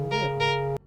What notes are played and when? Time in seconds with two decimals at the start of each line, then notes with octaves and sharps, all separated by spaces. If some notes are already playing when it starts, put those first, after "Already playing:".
Already playing: C#3
0.11 A#4
0.40 A#4